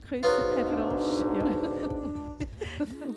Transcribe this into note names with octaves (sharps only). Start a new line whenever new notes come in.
B1 G#2 F#3 B3 F4
D4